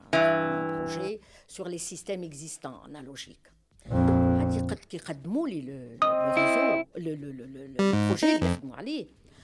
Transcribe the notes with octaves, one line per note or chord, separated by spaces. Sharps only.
G2 E3
A#1 F2
C4 D#5 D#6
E4
G3
G#2
D#4
F2